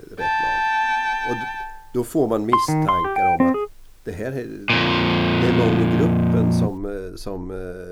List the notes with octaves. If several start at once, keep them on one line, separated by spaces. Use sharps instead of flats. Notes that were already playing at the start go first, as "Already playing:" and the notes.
G5 A5
C6
D#3
C6
G4
G5
C4
G#4
F2 A#2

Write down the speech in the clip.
rätt lag. Och då får man misstankar om att det här är, det är någon i gruppen som, som,